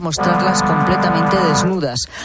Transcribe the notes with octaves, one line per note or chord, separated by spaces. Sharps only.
B2 D3 F3 G3 G#3 B3